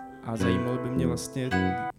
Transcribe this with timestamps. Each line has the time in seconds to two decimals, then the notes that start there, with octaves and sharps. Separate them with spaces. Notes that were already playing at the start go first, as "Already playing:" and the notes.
Already playing: C4 G4
0.39 F#2 A3 C4 E4 B4
0.96 E2
1.51 F#2 B3 E4 B4 F#5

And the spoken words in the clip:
a zajímalo by mě vlastně,